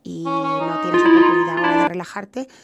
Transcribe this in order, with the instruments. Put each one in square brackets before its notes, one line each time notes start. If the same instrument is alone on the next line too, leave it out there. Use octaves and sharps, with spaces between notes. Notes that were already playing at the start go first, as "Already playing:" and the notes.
[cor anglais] C#4
C#4
D#4
[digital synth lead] F4
E4
F4
F4
[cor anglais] D4 [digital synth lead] E4